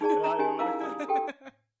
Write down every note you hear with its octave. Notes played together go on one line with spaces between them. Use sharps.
D#4 G#4 D5 A5
A#5
C#4 D#4 G4 D#5 G#5
D#4 E4 A#4 F5 D6 E6
D5 D#6
G4 A4 G5